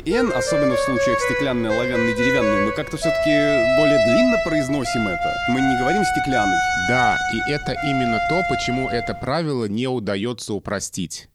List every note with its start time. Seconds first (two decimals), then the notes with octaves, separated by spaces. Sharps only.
0.10 A#4
0.28 C5
0.46 D5
0.70 C#5
0.95 C#5
1.20 B4
1.68 C5
1.92 B4
2.16 B4
2.40 C#5
3.02 E5
4.84 F5
5.20 F5
5.57 F#5
6.30 F#5
7.75 F5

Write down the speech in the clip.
«н», особенно в случаях стеклянный, оловянный, деревянный, мы как-то все-таки более длинно произносим это. Мы не говорим «стеклянный». Да, и это именно то, почему это правило не удается упростить.